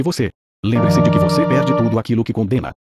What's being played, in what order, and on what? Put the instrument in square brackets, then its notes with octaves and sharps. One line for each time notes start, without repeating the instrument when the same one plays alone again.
[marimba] F#2 D#3 F3 [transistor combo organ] D4 A#4 D5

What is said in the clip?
você. Lembre-se de que você perde tudo aquilo que condena.